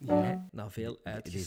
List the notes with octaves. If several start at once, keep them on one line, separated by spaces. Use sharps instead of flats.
F#3 D4